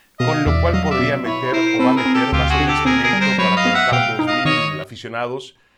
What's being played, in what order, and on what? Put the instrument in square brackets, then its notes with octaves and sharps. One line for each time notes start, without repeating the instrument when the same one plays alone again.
[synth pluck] B2 [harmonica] D#5 F5
[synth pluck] E2 [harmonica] D5 E5
[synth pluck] F#3 [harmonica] D#5 F5
[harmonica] D#5
D5 E5
[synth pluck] B2
[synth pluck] E4 [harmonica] B4 C#5
[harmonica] B4
[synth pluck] E4 [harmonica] A#4 C5
[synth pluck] C4 [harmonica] A4 B4
[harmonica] G#4 A#4
[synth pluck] C4
[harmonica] G4 A4
[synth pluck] D2 [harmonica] F4 G4
[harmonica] F#4 G#4
[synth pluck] D3
[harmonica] G4 A4
[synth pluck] C4 [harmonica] G#4 A#4
[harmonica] G#4 A#4
[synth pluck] G3
[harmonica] A#4 C5
[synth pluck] F#3 [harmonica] B4 C#5
[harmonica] D#5 F5
[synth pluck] B3
[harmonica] E5 F#5
[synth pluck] B2 [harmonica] F5 G5
[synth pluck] D#4
[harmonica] D#5 F5
[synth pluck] D#3 [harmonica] C#5 D#5